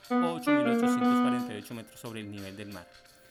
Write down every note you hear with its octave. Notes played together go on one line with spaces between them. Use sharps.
B3
D4
A#3
B3
B3